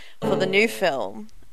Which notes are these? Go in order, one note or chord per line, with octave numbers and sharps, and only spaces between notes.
A2 D3 A3 C4 G#4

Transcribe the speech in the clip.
for the new film,